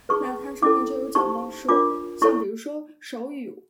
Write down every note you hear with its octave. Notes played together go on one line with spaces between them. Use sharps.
D#4 G#4 B4 C#6
C#4 E4 A4 D6
D#4 G4 C5 C#6
D4 F4 A#4 C#5 D6
E4 A4 C#5 C#6